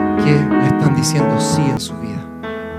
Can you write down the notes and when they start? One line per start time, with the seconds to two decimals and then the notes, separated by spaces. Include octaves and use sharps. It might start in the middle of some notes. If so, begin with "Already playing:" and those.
Already playing: G#3 D#4 F#4
0.17 G#3
0.51 D#4 F#4
0.85 D#3
1.19 A3 C#4
1.52 D#3